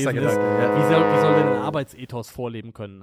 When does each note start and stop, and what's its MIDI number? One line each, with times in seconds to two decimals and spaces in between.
0.20 1.85 44
0.20 1.72 71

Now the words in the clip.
erster gewesen ist, Gedanke, ja. wie, soll, wie soll denn ein Arbeitsethos vorleben können?